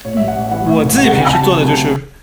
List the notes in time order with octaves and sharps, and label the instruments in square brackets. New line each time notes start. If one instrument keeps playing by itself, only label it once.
[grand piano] A2 C#5
A1 E5
F#5
A1
E3 F#5
A2
A1
C3 F#5
C#2 F#5
G#5
C#2 A5
F#3
C3
A5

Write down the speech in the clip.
嗯，我自己平时做的就是